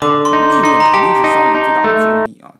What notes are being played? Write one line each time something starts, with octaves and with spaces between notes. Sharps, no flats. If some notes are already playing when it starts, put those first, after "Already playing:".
D3 D6
C6
D#4
D6
D#4 C6
A#5
G4 A5
D#4
D#4
A3